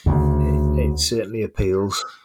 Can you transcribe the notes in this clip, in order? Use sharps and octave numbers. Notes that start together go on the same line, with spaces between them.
D2 C#3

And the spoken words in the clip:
it, it certainly appeals